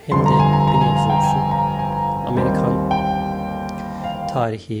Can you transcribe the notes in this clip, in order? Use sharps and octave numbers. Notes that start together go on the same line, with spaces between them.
G1 F2 D3 G3 C6
A#5
G#5
A#5
A#5
G#5
F5
G5
G#5
A#5
G#5
D#2 D#3 G3 C4
G5
F5